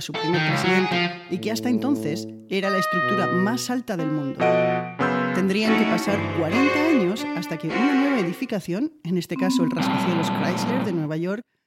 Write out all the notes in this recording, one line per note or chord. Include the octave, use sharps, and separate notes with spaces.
A4
D#3
C#2
F#3
G#4
F3
A2
D#5
B2
C4
B2 F3 A4 D#5 F#5 D7
F#2 C#3 B3 C6 E6 G6
A3 C#4 D#4 E4 F#4 A4
G2 D3 E3 G#4 C5
F#4 G#4 C5 D5
D4
C4 C#4 F#4 G4 A#4 C5
B3 C4
A#2 G3 C4 A5